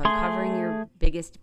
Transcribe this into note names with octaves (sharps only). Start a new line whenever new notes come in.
A3 G#4 C6